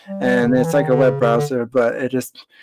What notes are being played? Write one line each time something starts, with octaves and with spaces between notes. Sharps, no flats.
G3
G3
D3
C#3
D#3
E3
D#3
D3
C#3
C#3
D3